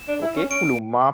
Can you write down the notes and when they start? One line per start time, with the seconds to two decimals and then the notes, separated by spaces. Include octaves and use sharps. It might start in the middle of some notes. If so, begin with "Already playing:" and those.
Already playing: E7
0.08 D4
0.22 E4
0.36 C#4
0.50 C#4 D7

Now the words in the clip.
ok, pour le moment,